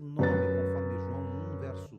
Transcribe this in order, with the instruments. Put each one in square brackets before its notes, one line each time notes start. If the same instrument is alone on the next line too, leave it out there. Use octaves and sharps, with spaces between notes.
[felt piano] F#2 B4 A6